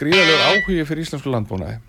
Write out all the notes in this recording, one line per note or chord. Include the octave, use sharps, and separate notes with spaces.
G3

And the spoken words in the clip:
gríðalegur áhugi fyrir íslensku landbúnaði.